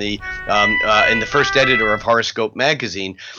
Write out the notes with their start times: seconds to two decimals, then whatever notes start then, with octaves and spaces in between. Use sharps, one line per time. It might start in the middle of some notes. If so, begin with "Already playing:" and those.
0.22 F#4
0.54 B5
0.93 B4
1.32 G4
1.62 E5